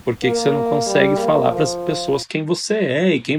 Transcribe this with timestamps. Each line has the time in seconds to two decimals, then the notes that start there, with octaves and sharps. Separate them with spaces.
0.23 A#3
0.87 G3
1.18 A#3
1.49 F3